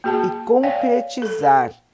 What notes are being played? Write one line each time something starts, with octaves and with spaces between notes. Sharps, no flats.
A#3 F#4 G#4 G5 A5
C#5 D5 F5 G5 G#5
A4